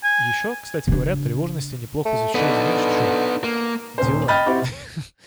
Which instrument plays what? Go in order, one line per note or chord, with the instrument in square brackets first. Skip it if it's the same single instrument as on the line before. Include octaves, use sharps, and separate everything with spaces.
[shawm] G#5
[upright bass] C#3 D4
[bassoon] A3
[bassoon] D3 [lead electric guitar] B3 D#4
[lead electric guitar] A#3
[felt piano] D#1 C#4 C5
D#5 G5 B5 F6 A6
C4 E4 F#4 G4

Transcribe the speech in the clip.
еще, кстати говоря, тревожности неплохо защищать, знаешь, что? Дела.